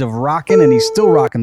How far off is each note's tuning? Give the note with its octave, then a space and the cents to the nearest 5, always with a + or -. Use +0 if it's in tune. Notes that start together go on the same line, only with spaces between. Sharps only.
A4 +25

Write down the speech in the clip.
of rocking, and he's still rocking